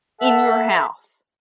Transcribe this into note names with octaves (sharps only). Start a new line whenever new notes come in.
A4 E5 F#5